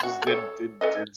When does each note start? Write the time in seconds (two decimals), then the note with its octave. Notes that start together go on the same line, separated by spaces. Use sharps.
0.03 F#4
0.27 A4 C#5
0.81 A4 B4 D#5